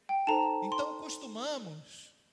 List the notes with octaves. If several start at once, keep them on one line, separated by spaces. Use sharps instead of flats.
G5
D#4 A4 C5 A5 A#5
C6